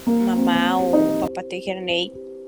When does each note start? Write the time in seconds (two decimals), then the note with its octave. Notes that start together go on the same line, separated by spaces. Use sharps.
0.07 A#3
0.36 C4
0.93 D#4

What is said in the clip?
mamá o, papá te dijeran, hey,